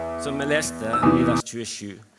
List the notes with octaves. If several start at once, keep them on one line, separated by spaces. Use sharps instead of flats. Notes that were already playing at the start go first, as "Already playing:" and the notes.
Already playing: E2 E5
E6
E2 C3 E3 D#6